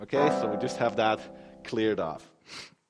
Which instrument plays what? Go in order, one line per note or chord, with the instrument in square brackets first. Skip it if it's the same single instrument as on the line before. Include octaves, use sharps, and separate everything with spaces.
[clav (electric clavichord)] E3 G3 B3 C4 E4